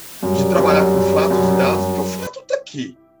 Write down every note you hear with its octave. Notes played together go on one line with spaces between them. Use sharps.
F#2 G3
F#2
F#2
F#2
F#2